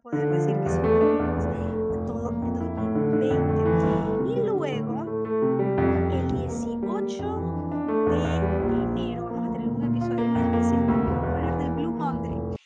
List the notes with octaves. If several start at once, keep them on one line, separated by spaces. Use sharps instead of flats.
D3
F3
G3
E2
A3
D4
E2
F1
A3
A3
F1
F1
A#3
F2
E4
A2
D3
D3
F2
A3
E3
G1
A3
C3
G3
D3
A2
E4
A3
A3
C3
G3
F2
F2
C3
E1
A#3
A#3
G3
G3
F2
E3
D4
D4
A3
E2
E2
G3
A#1
A#1
F3
F3
A#3
D2
A#2
A#2
F4
A#3
F2
A#3
C3
D2
E1
E2
E3
A#3
A#3
E3
F1
F1